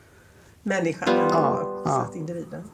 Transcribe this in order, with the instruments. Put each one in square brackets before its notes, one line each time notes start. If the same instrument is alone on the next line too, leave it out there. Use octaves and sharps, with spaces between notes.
[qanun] G3 B3 F4